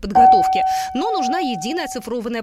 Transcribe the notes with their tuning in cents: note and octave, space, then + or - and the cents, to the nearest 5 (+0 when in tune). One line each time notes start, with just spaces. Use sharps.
F#5 +35